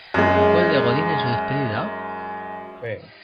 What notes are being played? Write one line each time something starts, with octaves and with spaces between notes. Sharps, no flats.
F#2 G#3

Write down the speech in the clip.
gol de Godín en su despedida. Sí.